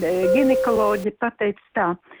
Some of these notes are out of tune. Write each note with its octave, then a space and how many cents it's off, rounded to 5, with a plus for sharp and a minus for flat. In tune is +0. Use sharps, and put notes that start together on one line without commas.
C5 +0